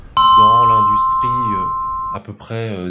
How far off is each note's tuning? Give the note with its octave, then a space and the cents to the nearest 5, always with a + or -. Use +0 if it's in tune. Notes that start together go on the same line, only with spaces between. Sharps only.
C6 +0 E6 +0